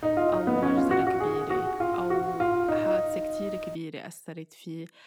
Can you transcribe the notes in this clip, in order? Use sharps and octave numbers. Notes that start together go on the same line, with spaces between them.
D#4
F4
D#4
B3
C#4
F4
F#4
F#4
G#4
F#4
F4
F#4
F4
D#4